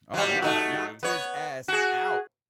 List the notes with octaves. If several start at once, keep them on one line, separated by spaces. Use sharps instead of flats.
F#3 G3
A3 D#4 F#4
B3 C#5
F#4 G#4